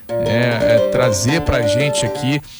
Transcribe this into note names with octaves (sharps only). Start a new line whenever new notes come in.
A#2
C3 A#4
C3
A#4
D4 D#5
D5
G3 C5
C3
C5
C3
D3 A4
D3
D4
G3 A4
D3
G4
D3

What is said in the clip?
é, é, trazer para a gente aqui